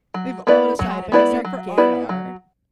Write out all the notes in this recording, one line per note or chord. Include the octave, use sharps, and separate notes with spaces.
F#3
B3 E4 B4 D5
F#3
B3 E4 B4 D5
F#3
B3 E4 B4 D5
F#3